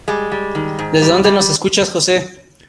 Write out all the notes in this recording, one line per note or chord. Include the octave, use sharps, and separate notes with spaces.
G3 G#3
G3
D#3
G#2
G3
G3